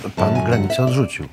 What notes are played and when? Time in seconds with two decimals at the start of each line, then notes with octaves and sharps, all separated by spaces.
0.17 F#2 D3 F#3 A5
0.35 G#5
0.52 F#5
0.70 E5
0.87 D5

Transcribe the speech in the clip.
Ale pan granicę odrzucił.